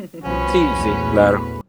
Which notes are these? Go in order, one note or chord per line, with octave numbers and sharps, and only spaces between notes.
C2 F3 C#4 F#4 B4
A#1 E2 A3